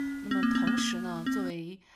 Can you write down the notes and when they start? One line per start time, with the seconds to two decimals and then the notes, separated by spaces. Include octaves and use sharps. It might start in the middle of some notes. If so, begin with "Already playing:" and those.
Already playing: C#4
0.31 C4
0.43 A#3
0.55 C4
0.67 A#3
0.78 A#3
1.26 C4